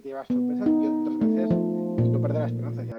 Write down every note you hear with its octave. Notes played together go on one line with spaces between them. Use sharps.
B3
D#4
A3
F3
A#2